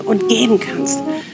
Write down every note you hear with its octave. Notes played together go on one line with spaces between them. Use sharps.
G4
F#4
G#4
C4
C#4
D#4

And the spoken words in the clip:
und geben kannst.